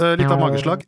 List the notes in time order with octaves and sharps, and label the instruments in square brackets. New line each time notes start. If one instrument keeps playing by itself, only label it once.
[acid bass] C#3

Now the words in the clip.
Litt av mageslag.